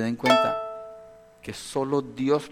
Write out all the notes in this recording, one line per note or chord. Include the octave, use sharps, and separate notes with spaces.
A4 E5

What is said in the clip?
den cuenta que solo Dios